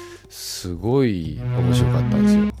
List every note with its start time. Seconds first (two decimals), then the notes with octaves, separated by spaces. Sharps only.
1.34 B2
1.99 G#3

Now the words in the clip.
すごい面白かったんですよ。